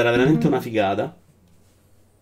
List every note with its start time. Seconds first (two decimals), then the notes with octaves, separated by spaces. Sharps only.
0.16 C4
0.25 D#3
0.34 A#3
0.44 F3